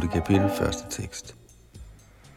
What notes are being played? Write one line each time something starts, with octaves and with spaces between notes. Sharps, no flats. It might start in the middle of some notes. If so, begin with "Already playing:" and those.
Already playing: G#3
F#5
B3 D4 G#5